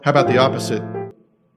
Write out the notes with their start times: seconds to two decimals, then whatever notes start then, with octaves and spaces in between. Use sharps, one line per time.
0.17 F4
0.25 A2 F3 G4
0.94 G4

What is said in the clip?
how about the opposite?